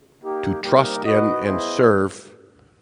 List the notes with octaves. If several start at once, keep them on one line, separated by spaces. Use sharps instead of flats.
A#3 D#4 G4
G3 A#3 D#4 G4 A#4
D#4 F#4 B4 D#5
B3 E4 G#4 C5 D#5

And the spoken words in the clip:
to trust in, and serve